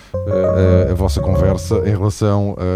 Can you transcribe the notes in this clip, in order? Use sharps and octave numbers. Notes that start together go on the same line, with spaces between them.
F#2 C5
C#5
D#5
F3 G#3 C#5
C#5
C#2
C3 D#3 F#3 C#5
C5
C#5
F2
A#4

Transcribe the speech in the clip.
a, a, vossa conversa em relação